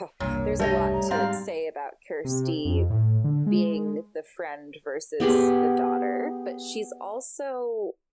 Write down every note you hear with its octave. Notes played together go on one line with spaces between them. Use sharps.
E1 C2 G2 A#2 C#5
G3 A3 C#5 D#5 A5
A#5
G#2 C4 D5 F5 A#5
C3
F2
A2
D3
G#3
B3 G4 G#4 B4